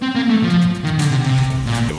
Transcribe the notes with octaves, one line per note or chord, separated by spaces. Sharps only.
C4
A#3
A3
F3
D#3
D3
C3
C3
A#2